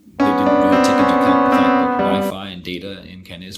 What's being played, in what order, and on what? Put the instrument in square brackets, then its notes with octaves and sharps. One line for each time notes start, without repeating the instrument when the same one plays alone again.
[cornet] B3 [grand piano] C#4
[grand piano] D4
C4
C#4
C#4
C4
G3